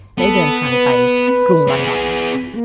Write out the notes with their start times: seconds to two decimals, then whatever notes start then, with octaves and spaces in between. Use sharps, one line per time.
0.18 B3 A4
0.74 B4
1.68 B3 G#4